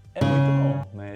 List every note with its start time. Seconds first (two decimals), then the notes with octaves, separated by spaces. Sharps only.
0.21 C#3